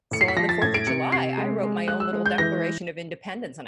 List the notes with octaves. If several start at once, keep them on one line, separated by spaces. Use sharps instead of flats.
A2 C#7
C7
B6
F3 A#6
A6
A2 G#6
D7
C3 C#7
C3 C7
G#3
G#3
G#3 F#6
E6
G#3
G6
E3 A#6